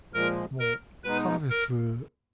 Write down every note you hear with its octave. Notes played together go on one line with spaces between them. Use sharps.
A#2 F3 G#3 A#4
A#4
B2 G#3 B3 D#4 B4
A#4